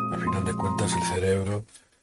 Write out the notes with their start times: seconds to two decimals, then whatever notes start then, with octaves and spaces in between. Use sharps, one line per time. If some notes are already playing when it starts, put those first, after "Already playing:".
Already playing: A#2 G#3 C4 D#6
0.10 F3
0.26 A#2 C6
0.43 G#3
0.59 C4 A#5
0.76 F3
0.92 A#5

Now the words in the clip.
Al final de cuentas el cerebro